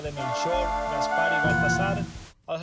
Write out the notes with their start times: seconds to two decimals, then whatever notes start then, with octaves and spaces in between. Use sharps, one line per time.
0.17 A3 D4 F5
1.12 F#5
1.44 F1 A#2 E3 F4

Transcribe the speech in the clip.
de Melchor, Gaspar y Baltasar al